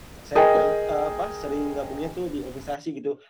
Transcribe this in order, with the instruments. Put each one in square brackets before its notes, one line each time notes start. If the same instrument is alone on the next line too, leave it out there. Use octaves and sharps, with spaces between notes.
[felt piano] G#4 A#4 D#5 G5 G#5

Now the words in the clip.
saya ter- eh, apa sering gabungnya tuh di organisasi gitu.